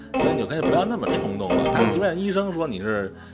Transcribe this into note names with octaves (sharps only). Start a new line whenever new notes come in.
C4
F2 C3 D#3 D#4
F2 C3 D#3
F2 C3 D#3
F2 C3 D#3 D#4
D#4 G4
F4 A#4